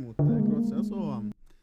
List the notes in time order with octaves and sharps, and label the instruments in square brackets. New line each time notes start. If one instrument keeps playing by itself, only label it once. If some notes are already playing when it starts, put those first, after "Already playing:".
[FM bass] D3
A#3
G#3
A#3
G#3